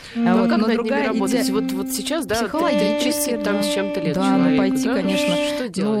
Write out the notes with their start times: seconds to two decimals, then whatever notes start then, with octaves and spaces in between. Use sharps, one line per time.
0.13 A#3
0.95 C4
2.57 D4
3.38 D4
4.19 C4
5.00 D4